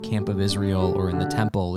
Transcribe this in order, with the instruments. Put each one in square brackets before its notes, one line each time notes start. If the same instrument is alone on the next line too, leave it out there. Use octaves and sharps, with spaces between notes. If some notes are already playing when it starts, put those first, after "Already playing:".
Already playing: [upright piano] A3
G4
D4
G4
D3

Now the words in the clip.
camp of Israel or in the temple